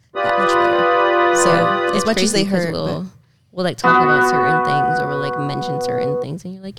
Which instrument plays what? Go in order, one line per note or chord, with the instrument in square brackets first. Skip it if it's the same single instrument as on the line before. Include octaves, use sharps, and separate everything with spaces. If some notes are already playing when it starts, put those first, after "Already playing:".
[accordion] F4 G4 B4 D5 B5 D#6
[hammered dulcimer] B3 F#4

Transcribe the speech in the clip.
that much better so yeah. as much as they hurt we'll, we'll like talk about certain things or we'll like mention certain things and you're like,